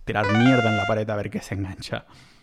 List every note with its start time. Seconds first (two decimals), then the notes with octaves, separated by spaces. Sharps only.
0.24 B4
0.29 D5
0.35 F#5
0.40 G5
0.46 F5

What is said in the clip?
Tirar mierda en la pared a ver qué se engancha.